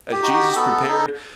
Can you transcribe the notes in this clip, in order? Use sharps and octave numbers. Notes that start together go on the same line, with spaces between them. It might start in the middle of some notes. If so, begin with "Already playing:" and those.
G4
D#4 F#4
G4
B3 A4
D#4